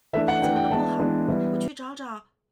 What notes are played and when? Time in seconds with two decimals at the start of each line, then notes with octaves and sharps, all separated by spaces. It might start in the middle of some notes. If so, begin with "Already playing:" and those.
0.13 E3 A3 D4 E5
0.28 F#5
0.42 E3 A3 D4 G5
0.56 G5
0.70 E3 G#3 B3 D4 A5
0.99 E3 G#3 B3 D4
1.28 E3 G3 B3